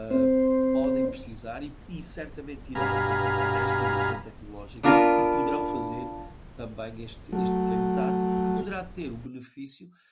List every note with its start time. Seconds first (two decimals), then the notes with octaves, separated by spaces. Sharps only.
0.11 C4 C5
2.75 G2 B2 F5 G#5 A#5 B5
4.83 B3 D4 F4 A#4
7.32 F#3 A3